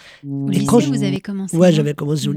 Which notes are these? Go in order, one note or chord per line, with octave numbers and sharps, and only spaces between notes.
C#3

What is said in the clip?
Au Et lycée, je- vous avez commencé Ouais, non j'avais commencé au Mm.